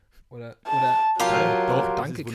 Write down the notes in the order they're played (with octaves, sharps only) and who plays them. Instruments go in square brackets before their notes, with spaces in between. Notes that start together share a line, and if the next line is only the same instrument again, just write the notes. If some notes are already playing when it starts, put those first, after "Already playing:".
[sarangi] A5
[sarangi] F#3 [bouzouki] F4 G4 A#4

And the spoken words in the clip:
oder oder Dank, Äh, doch, Danke, ist.